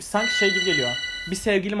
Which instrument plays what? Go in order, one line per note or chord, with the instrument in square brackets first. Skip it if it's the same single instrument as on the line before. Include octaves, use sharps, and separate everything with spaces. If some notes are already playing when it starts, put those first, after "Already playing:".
[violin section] F#6 B6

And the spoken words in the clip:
sanki şey gibi geliyor. Bir sevgilim